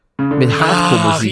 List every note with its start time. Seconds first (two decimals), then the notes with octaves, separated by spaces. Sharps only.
0.19 C#3
0.31 D3